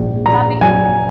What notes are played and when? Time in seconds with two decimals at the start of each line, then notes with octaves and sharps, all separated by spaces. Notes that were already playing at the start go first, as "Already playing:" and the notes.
Already playing: A#1 G#2
0.26 A#1 A#5
0.61 F#3 G#5